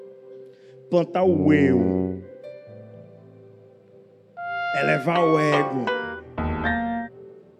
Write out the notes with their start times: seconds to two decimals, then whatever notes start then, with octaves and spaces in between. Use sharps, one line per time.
1.26 F#2
4.39 F5
5.15 F3 C#6
5.52 F3 G3
5.87 A#3 B4
6.38 E1 D#2
6.64 A#3 G6 A6 A#6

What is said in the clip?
Plantar o eu. Elevar o ego.